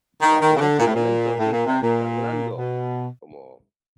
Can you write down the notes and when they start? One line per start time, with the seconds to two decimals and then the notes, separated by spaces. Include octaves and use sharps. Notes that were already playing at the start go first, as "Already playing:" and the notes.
0.22 D#3
0.41 D#3
0.56 C#3
0.60 D3
0.80 A#2
0.87 A2
0.94 A#2
1.38 A2
1.52 A#2
1.66 C3
1.81 A#2
2.54 B2